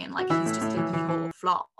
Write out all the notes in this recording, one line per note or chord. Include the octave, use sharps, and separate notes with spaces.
F#4
E3 E4
A2
A2
E3
E3
E3